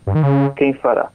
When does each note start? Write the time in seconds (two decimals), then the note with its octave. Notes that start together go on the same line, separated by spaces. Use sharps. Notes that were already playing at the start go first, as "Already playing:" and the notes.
0.07 G2
0.15 D#3
0.23 C#3